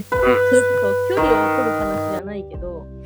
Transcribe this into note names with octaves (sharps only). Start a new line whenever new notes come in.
B4
D#3